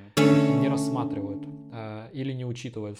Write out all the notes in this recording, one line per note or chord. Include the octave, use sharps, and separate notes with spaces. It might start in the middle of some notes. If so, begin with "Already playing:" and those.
D3 A3 C#4